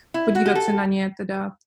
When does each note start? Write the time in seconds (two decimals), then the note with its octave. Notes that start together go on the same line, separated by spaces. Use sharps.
0.14 E4
0.35 F#4
0.46 G4
0.55 A4